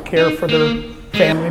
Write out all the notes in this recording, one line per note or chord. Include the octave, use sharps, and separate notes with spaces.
D#4
A#3
G#3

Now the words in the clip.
care for their family